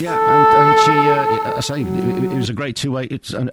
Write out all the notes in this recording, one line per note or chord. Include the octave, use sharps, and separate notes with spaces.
A4
F#3